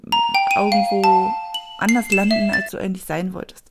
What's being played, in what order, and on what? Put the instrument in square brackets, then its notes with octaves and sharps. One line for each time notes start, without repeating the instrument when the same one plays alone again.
[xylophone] A#5
G5
D#7
F5
A5
F#7
C7
E7
E5
A6